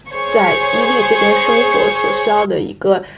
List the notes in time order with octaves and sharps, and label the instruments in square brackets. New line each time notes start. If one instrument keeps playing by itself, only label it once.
[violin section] G#4 C5 C#5 C#6